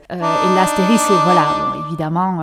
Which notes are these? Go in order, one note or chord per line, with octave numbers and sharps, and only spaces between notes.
D4 D#4 D6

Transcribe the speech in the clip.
Euh, et l'astérisque, c'est, voilà, bon, évidemment...